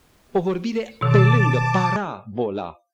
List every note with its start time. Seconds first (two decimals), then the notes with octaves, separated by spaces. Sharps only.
1.01 B2 D#3 A5 D6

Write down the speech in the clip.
o vorbire pe lângă, parabola,